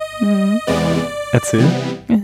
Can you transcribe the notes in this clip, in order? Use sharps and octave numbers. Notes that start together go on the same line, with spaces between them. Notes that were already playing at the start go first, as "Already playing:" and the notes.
Already playing: D#5
E2 C3 E3 G#3 B3 D5
C3 E3 G3 B3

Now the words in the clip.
Mhm. Erzähl. Es